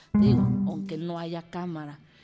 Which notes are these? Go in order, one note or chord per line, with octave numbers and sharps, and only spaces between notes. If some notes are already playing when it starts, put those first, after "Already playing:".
G#3
B2
G3